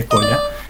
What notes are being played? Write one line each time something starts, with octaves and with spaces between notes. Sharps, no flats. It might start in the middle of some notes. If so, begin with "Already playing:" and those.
D#5
D6
D5